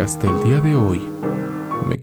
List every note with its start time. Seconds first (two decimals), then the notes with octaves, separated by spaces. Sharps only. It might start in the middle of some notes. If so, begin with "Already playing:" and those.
Already playing: D#2 D#3
0.27 C#2 C#3 C#6
0.74 G2 D#3
1.23 C2 C3 D#3
1.71 A#2 C#6